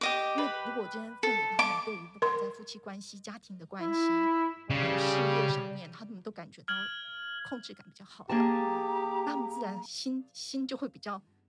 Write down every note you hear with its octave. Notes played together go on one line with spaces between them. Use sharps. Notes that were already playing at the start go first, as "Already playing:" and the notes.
G4 D#5 D6
B4
A4
D6
A#4 C6
E4
C#3 G3
F6 G#6 F#7
A#3 G4 G#4 A5 A#5